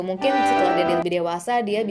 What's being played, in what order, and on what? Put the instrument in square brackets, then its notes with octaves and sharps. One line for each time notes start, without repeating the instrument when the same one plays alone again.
[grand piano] D4 [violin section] G4 B4 G5
[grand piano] E4
B3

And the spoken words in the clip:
Mungkin setelah dia lebih dewasa dia hmm.